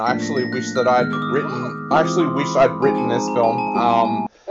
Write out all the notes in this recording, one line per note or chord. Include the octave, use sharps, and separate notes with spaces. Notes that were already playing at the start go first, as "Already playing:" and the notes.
A2 F3 A#3 D4 B6
A#6
A#6
F#6
F6
D#3 G#3 B3 F6
D6
D#6
E3 G#3 C4 F4 D6
D#6
C6
B5
F3 G#3 C4 D#4 G#5
A5
A#5
A#5
G#5
A5
A#2 G3 B3 E4 G#5
A5
G#5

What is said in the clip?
I actually wish that I'd written. I actually wish I'd written this film. Um,